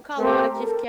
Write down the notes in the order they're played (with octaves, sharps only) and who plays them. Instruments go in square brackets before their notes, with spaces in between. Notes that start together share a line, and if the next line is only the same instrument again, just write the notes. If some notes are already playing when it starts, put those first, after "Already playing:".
[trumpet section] A3 C4 G4 [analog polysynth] A#4
[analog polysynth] A#4
A4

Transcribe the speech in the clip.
calor aqui, fiquei